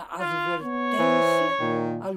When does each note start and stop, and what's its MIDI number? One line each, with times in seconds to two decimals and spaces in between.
0.20 0.56 65
0.62 0.96 59
0.62 1.89 73
0.99 1.48 52
0.99 1.45 72
1.60 2.00 46
1.60 2.00 51